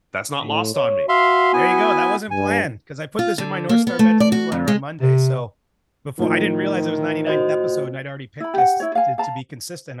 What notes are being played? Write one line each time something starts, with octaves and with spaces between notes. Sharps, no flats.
A2
C#5
F#4 E5 F5 C6
B3 E4 G#5
G2 G#5
F4
D3
A#3
B3
A3
D5
F#4
F2
G#3
C3
A2 D#3 F3
F#4 C5 D#5
E4 B5
G4 F#5
E4 C#5
F5 G#5
F5 A5 A#5